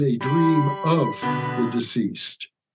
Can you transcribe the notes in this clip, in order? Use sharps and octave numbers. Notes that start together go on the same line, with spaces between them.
G3 B5
B2 D3 B3